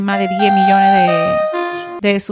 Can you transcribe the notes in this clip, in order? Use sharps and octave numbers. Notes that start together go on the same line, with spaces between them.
F5
G5
D#5
F4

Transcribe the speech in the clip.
más de 10 millones de, de,